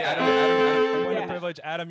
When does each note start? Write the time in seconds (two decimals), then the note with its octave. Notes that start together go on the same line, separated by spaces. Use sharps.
0.19 C4 A4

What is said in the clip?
Adam, Adam, Adam, point of Yeah. of privilege, Adam.